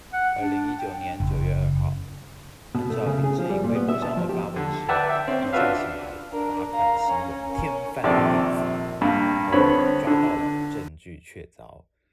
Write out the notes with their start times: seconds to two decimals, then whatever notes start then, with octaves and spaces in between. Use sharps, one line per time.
0.13 F#5
0.39 D4
0.79 G5
1.20 F#1
2.75 B2
2.90 A3
3.06 C#3
3.24 G#4
3.38 F3
3.50 G3
3.64 A#2
3.75 B3
3.88 E5
4.02 A5
4.17 F3
4.29 G4
4.56 D3
4.89 B4 D5 E5 F#5 G5 A5
5.09 E5 G5
5.27 C4 C#4
5.53 D4 F4 F#4 B4 E5 F5
6.32 D4 A#4
6.72 F5 A#5
7.09 C#4
7.49 C#4 A#4
8.04 A#1 C3 D#3 A4 D5
9.01 G2 A#3
9.52 D3 B3 C4 C#5 B5
10.07 D3